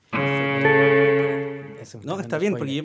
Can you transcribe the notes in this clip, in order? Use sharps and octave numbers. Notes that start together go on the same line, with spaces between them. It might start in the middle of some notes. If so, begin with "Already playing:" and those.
C#3
A4